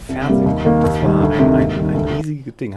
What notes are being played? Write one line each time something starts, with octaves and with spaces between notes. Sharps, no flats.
C2
C3 G3 A#3
D#2
D#3 A#3
D#2
D#3 G3
D2
C3 D#3
D#2
D#3 G3
D2